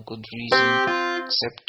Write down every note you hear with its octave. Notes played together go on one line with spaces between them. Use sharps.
C4 G4
F4